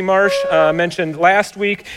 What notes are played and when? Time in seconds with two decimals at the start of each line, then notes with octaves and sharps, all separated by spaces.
0.24 C#5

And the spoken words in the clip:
Marsh uh, mentioned last week.